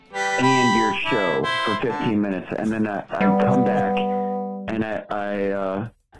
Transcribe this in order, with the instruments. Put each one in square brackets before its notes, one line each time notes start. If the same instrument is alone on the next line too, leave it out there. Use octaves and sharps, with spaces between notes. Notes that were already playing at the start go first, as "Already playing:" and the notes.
[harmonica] G3 G4 B4
G4 B5
D4 E4
E4 C5
D3 A5
[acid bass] G3 [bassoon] B3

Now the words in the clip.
and your show for 15 minutes, and then I, I come back and I, I uh,